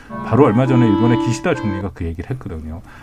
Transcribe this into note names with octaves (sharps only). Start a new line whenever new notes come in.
A#2 C#3 G3 A3
C#4 D#4
D4 E4
D4 E4 C5